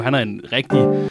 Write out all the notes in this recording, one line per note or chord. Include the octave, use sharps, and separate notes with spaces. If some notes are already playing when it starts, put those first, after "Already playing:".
Already playing: F4
D3 G3 A3 D4 G4 C5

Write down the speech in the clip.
Han er en rigtig